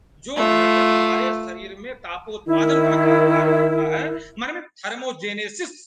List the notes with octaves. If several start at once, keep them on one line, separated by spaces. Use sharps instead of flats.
A3 F4
D#3 E4 A#4